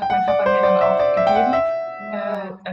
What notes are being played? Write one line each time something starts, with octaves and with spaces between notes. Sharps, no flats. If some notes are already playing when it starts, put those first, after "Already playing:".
G5
F#5
D5
C5
D5
E5
D5
E5
G5
F#5
E5